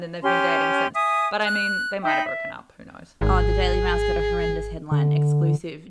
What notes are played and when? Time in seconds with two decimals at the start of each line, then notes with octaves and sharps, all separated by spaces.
0.22 C#4 G4 C6
0.94 E5 G#5 D#6
1.45 F#6
2.03 D#4 E5 G5 B5
2.24 E5
3.21 G#1 G#4
4.91 D3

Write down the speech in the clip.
then they've been dating since. But I mean, they might have broken up. Who knows? Oh, the Daily Mail's got a horrendous headline. Exclusive.